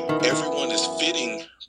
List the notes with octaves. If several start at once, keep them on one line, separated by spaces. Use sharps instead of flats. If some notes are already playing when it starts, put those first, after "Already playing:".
Already playing: F#2 E3 B3 E4
D#3
D#3
D#3